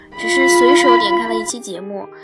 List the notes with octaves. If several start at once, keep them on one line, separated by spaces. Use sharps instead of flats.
F4 B5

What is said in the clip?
只是随手点开了一期节目，